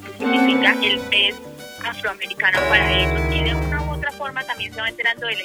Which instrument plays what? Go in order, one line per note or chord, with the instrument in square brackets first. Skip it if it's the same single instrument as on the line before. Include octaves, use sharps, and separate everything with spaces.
[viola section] A#3 C4 C#4 F#5 A5
B4
[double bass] C#2 D#3 [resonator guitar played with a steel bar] G#3 C#5 [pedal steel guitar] E4 F#4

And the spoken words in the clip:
que significa el mes afroamericano para ellos y de una u otra forma también se va enterando de la